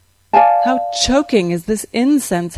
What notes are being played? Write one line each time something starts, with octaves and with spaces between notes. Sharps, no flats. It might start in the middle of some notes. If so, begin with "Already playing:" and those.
D5 F5 G#5 A5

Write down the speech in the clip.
How choking is this incense!